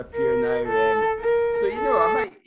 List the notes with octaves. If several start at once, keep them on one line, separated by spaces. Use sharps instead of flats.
A#4
A4
A#4
A4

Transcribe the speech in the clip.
appear now. Um, so you know, I might,